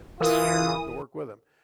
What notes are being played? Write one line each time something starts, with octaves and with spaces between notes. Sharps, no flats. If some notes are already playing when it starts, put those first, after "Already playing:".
E3 F4 A#4 D#6